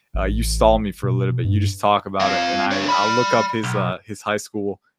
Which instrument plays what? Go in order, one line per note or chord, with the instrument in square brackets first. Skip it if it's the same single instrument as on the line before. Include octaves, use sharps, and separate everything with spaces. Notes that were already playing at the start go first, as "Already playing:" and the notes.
[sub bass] A1
B2
G2
[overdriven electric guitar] C4 F5
D3 C#5
D5 B5
B1